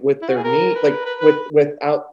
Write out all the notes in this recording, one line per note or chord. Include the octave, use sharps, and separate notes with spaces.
E4
F#4
G#4
A#4
B4
B4
B4